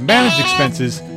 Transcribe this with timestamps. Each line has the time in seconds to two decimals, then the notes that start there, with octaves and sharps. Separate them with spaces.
0.09 C#4
0.20 F#4
0.27 E4
0.45 F#4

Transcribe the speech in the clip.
manage expenses,